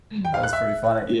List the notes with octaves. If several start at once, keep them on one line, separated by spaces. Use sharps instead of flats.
G5
F5
F#6
E5